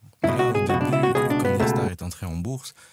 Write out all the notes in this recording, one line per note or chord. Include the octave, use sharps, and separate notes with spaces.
C#2 B2 E4
F#4
G#4
C#2 B2 F#4
D4
E4
F#4
C#2 B2 G#4
D4
B3
C#2 B2 A3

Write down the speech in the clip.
Mais là, au début, quand Nirstar est entré en bourse,